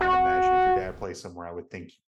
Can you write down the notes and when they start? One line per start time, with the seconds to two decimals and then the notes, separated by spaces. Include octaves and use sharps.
0.01 F#4